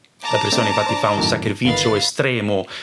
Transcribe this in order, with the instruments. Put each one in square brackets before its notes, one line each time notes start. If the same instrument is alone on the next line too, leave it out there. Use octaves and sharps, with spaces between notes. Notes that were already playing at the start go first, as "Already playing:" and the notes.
[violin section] A5 A#5 D6
[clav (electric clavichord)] A3 C4 D4
D4 C5
F#2 A2 D#3
[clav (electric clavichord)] G1 D#3 [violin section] B4 F5 A6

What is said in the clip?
la persona infatti fa un sacrificio estremo